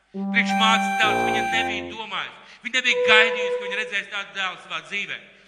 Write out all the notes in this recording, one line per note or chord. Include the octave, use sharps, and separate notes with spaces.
G3
G5
A#1
F2
B4